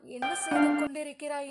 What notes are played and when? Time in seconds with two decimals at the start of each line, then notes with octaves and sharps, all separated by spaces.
0.22 G5
0.51 D4 F5